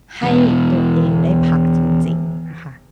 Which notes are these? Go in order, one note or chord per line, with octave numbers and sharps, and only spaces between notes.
E2 B2